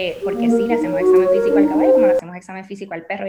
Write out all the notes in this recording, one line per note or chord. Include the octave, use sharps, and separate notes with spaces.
G4
A#3
A#4
D#4
C#5
F#4
C#5
A#4
D4
D#4
C5
C5